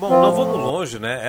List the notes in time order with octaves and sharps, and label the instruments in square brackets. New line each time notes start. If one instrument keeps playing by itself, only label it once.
[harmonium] F3 C4 F4
A2
A3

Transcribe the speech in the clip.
Bom, não vamos longe, né?